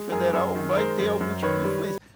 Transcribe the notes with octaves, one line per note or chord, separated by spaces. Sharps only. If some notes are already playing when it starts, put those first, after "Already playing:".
Already playing: G#3
F#2 G#4 A#4
F#2
D#3
G#3 A#4 C5
F#2
F#2
D#3 B4 C#5
G3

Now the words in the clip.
federal vai ter algum tipo de influência.